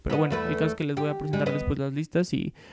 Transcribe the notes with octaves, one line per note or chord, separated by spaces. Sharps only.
B3 D#5
E2 A3 B4
G4
G3 G#3
B3 D#5